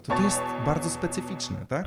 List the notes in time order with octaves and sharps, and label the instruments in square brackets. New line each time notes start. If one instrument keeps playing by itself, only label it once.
[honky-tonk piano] E2 B2 C#5 A5 C#6 A6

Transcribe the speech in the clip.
To to jest bardzo specyficzne, tak?